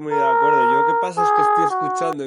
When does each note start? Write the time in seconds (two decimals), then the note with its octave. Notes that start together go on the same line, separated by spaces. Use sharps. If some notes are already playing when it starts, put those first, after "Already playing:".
0.12 A#4
1.17 G#4
1.70 F#4